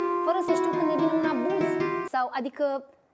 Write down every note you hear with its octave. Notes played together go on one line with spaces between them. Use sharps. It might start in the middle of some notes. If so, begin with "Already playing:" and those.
Already playing: F4 G4
E4 F#4
D#4 F4
D4 E4
D#4 F4
G4
E4 F#4
F4 G4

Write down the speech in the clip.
fără să știu când devine un abuz. Sau, adică,